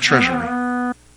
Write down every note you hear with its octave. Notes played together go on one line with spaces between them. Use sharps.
B3
C4
B3
A#3
B3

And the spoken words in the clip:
treasury.